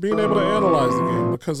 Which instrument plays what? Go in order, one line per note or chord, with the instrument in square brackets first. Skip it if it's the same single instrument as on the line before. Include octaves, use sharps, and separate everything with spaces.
[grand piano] E3 D6
C3 C#6
C6
E3 C#6
C3 D6
E3 C#6
B5
C3 C6
F3
A#2